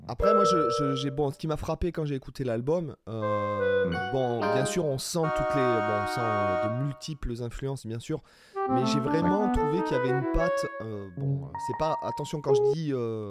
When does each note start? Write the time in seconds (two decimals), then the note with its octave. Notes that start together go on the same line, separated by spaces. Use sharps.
0.20 A#4 B4 D5 E6
3.22 C5
3.58 B4
3.92 F#4 F#5 F#6
4.40 G3 G#3 D#4 F4 G5
5.23 D#4 F#4 D#5 C#6 F6
8.56 G4
8.68 C4
8.81 A3
9.06 D4
9.22 D4
9.37 B3
9.56 A4
9.76 D#4
9.91 B4
10.07 F#4
10.21 E4
10.39 C#5
11.17 C#3
11.55 A#5
11.74 A#5
12.49 G#4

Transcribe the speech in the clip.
Après, moi, je, je bon, ce qui m'a frappé quand j'ai écouté l'album, euh, hmm. bon, bien sûr, on sent toutes les. Bon, on sent euh, de multiples influences, bien sûr. Mais j'ai vraiment trouvé qu'il y avait une patte. Euh, bon, c'est pas. Attention, quand je dis.